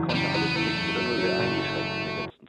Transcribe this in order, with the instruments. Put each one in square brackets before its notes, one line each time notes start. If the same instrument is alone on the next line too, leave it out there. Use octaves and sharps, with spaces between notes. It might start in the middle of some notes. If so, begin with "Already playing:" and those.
Already playing: [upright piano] F#1 E2
[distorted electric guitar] A3
[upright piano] C#3 [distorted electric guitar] G3
[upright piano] E2 [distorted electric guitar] B3
[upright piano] E2 [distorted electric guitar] A3
[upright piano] F#1
F#3
F#3
F#1